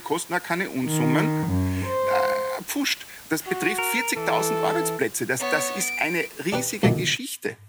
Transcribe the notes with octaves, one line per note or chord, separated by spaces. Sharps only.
D#3
F#2
C5
F#4
A#4
E3 A4
B3 C#5
D7
D4 G4 B4
B1 G2 A#2 D3 D#3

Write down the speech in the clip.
kosten auch keine Unsummen, äh, pfuscht. Das betrifft 40.000 Arbeitsplätze. Das, das ist eine riesige Geschichte.